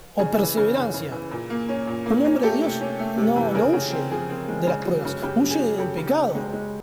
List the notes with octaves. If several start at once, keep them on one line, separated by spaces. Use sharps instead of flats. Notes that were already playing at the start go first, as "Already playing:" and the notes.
C#3 G#4
E3
C#3
C#3
C#3
E3
A#2
A#3
C#4
A#2
A#3
C#4
A3 G4 A4
C3
C#4
A3
C3
E3
C#3 G#4 A#4
C#3
C4
F3 G#4
C4
G#3
C#3
F#3
C#3
C#3 G4
F#3
G#4
F#3
C#3 G4 A4
C#3
C#3
G#3
G#3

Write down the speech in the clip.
o perseverancia. Un hombre de Dios no, no huye de las pruebas, huye del pecado,